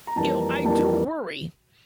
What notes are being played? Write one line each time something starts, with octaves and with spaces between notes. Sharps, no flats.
A#5
F2 E3 G3 A#3 A5
A#5
F2 E3 G3 A#3 A5